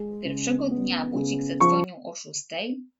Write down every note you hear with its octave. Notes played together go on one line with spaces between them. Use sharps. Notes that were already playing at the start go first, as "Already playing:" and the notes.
Already playing: G#3
C#3
B3
C#3
F3 C#6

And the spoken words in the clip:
Pierwszego dnia budzik zadzwonił o szóstej.